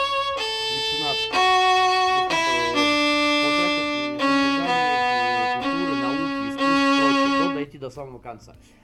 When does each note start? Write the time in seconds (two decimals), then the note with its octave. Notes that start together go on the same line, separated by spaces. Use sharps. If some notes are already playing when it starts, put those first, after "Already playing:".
Already playing: C#5
0.37 A4
1.33 F#4
2.29 E4
2.76 D4
4.19 C#4
4.67 B3
5.62 C#4
6.58 C#4